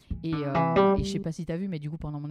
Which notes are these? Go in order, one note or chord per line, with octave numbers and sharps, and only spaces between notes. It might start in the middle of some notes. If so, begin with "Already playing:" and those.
E3
D3
E3
G3
G3